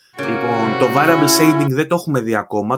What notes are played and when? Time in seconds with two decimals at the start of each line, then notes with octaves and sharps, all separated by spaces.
0.18 C#3 A#3 F#4 A#4
0.62 C3 G3
1.06 C#4 E4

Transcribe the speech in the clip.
Λοιπόν, το variable shading δεν το έχουμε δει ακόμα.